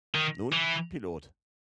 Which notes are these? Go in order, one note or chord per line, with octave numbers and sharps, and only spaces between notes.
D#3
E3